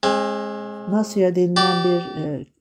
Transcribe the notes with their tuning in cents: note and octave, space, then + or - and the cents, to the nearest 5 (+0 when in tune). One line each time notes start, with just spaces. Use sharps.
G#3 +0 C4 +40
G4 -40 D5 +0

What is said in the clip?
Nasya denilen bir e,